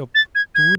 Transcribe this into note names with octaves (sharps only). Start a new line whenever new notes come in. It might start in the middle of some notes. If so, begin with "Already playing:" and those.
A6
G#6
G#6